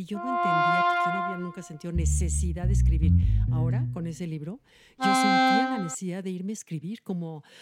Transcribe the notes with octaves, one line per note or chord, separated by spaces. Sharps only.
F4
D2
B1
F2
G#1
B2
C4